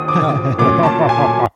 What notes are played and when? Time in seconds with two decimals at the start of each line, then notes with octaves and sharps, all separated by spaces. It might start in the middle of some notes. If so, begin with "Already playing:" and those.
Already playing: D#2 D3 F3 D#6
0.08 D6
0.58 A#2 F#3 A3 C#4 D6
0.83 A5
1.09 G#5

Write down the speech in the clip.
Hä? Ja.